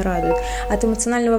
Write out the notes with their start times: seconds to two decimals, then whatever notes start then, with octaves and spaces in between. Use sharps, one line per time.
0.15 F#5
0.23 B4
0.31 A#5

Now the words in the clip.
радует. От эмоционального